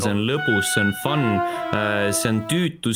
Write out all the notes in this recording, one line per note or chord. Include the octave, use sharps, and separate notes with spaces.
F#5
F4
E4
E4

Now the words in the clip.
see on lõbus, see on fun. Äh, see on tüütu